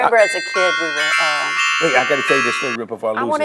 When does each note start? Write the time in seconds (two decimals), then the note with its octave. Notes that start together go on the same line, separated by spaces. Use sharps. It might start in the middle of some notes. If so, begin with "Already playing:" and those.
0.18 G6 A#6 C7 E7
0.54 C#6 F6 F#6
0.97 G6 A6 A#6 C#7 F#7
1.11 E6 G6 C7 D7 E7 F7
1.56 C#6 D6 A#6 E7 F7 G7
2.28 D6 E6 G#6 B6 D#7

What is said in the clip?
I remember as a kid, we were. Um, Wait, I got to tell you this story real before I lose I wanna